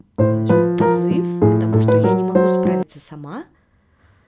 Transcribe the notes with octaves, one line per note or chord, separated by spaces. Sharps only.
A2 C5
F3 B4
F3 A#4
F3
A2 G#4
A2 A4
B4
F#3 A#4
F#3 C5
F#3